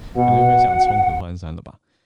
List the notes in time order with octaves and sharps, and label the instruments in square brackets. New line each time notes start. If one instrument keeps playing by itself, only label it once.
[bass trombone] B2 [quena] F#5